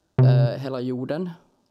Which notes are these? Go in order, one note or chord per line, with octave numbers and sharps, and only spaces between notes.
C3